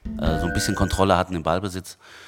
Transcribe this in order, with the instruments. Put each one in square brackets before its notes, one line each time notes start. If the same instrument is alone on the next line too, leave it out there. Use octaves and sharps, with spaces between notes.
[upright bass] A3
[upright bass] D4 [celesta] B4 F5 F#6
[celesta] F#6 G6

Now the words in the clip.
äh, so ein bisschen Kontrolle hatten im Ballbesitz